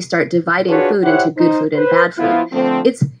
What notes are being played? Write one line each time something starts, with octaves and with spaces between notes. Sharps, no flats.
D4 F4 F#4 G#4 B4 C#5
E4 G4 C5 C#5 F#5
D#4 C5
B4 C5
F3 B3 E4 F4
D3 F3 A3 C4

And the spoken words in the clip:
start dividing food into good food and bad food. It's